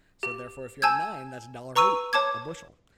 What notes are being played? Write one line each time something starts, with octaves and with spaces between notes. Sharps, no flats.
G4
G#5 A5 E6 G6 G#6
B4 A#5 C#6 E6 D#7
C#5 A5 D6 G#6